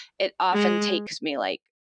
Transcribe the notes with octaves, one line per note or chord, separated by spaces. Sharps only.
G#3